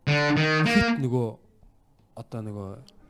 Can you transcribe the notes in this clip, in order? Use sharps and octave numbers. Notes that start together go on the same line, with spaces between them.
D3
D#3
A#3